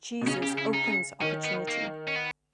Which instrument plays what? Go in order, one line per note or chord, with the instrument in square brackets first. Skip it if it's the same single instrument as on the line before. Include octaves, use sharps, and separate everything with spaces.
[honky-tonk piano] B2
[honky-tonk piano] C#3 [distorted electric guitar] C#4
[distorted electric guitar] G4
E4
D#4
[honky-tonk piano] D#3 [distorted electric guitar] C#4
[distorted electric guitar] B3
A#3
C#4
B3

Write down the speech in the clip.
Jesus opens opportunity.